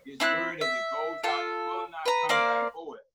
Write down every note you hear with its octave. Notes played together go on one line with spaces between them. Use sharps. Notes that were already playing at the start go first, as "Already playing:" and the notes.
C4 E4 C6 F#6
E5
F4 A4
B4 A#5
A#3 C5 D5 F5